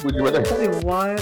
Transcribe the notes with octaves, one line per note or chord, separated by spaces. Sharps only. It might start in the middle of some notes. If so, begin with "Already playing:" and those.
A3 D5
A3
B4 C#5
G#4 D5